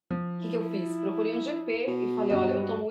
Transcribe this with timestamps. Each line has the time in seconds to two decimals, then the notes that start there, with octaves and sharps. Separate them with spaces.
0.10 F3
0.38 E4
1.87 B2
2.30 G2 G3 F#4 D#5
2.62 F#4